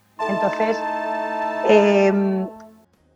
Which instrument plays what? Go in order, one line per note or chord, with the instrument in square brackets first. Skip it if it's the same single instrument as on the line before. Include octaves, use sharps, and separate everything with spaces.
[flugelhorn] A3 [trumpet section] D#4 E4 [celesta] A4 E5 C6 [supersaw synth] A5